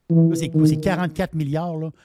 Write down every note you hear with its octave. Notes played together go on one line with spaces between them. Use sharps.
E3
D#3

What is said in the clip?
Là, c'est quoi? C'est 44 milliards, là.